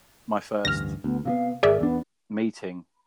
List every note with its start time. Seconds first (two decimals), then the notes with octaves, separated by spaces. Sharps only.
0.65 A1 D2 G2 F6 A#6
1.04 D2 B3
1.25 C3 F3 B3 F5
1.63 G#1 G#4 A#4 D5 E5
1.80 E2 B3 D4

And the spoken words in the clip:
my first meeting